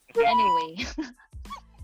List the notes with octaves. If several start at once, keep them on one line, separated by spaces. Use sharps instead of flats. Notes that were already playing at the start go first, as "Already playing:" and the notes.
A#4
F5
B5